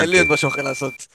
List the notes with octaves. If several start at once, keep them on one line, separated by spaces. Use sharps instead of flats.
D7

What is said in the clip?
אין לי עוד משהו אחר לעשות.